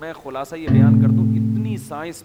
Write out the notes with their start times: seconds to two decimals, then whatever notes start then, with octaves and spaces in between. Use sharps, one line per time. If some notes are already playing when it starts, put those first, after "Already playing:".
0.67 A2 C3